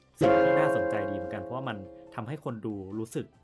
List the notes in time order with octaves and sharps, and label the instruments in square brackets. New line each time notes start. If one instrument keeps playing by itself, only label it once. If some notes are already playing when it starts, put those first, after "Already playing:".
[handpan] E4 G#4 C5 C#5 F5